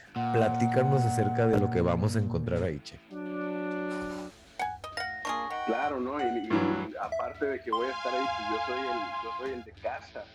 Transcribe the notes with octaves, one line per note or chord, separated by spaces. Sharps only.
A#2 F#5
F#3 D4
F#5 G#5
D#5
F5 F#5 A#6
A#3 D4 F4 G#4 C#6
D#3 F#5 G5
F#5
G2 E3 F#3
E5
F5 G#5 C6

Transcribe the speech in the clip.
Platícanos acerca de lo que vamos a encontrar ahí, chef. Claro, ¿no? Y, aparte de que voy a estar ahí, pues yo soy el, yo soy el de casa.